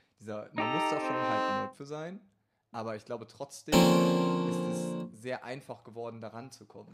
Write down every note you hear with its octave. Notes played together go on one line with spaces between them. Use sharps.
D#4 G4 A4 A#5
C4
D3 F3 A#3 C4 C#4